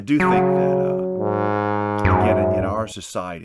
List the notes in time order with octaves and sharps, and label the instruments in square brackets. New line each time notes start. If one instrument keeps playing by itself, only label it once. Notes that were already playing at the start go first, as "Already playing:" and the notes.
[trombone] C#3 [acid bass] F#3
[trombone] G#2
[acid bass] F#2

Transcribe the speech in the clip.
do think that, uh, again, in our society,